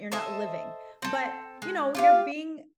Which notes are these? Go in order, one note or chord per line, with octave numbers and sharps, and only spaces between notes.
A4 C5 D#5 E5
C4 A4
G#3
F4 G4 F5